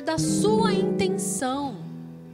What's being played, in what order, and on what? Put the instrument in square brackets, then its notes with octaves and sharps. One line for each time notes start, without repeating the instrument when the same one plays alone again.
[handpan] D#3
G3
F#3
G#3
F#3